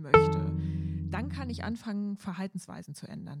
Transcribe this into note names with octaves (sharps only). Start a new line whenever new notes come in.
F2 D#3 F#3 A4